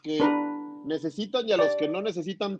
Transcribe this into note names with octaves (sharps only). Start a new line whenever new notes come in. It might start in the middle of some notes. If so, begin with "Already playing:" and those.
D4 B4 A#5
D5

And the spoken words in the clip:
que necesitan y a los que no necesitan